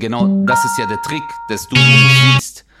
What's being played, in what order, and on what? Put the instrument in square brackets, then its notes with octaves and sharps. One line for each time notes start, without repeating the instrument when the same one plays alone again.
[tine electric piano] G3
A#5 F6
[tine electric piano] C3 [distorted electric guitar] C#4